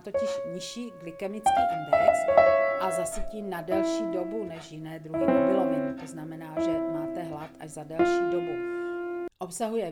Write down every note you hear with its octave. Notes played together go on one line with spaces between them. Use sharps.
C#5
G5
F5
E5
F5
E5
C#5
E5
C#5
E4
E4
C#4
C4
C#4
E4
F4